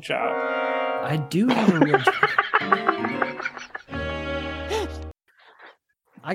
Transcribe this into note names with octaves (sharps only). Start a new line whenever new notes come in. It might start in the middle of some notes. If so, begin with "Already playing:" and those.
C4 C#4 A#4 D#5 F5 F#5
D3 F#3 G3 F5 C6 D6
A3 G4
E4
A2 B3 F#4 A#5
D3 C5 C#5
D#2 C#4